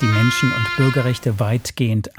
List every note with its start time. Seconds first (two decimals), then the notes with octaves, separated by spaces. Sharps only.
0.01 D#4
0.12 F4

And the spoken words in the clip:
die Menschen- und Bürgerrechte weitgehend